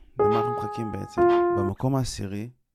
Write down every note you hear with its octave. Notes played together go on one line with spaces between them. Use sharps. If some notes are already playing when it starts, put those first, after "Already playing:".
G#4
F4